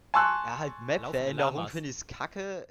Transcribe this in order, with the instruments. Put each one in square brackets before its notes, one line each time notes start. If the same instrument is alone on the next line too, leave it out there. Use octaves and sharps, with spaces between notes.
[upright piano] G#5 A5 C6 C#6 E6 F#6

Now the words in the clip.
Ja, halt Map-Veränderung finde ich kacke.